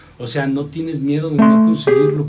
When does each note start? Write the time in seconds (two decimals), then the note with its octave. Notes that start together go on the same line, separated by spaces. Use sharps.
1.39 A3 C6
1.87 G4 G#4